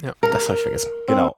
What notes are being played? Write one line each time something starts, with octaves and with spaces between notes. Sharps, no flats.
A#4
C4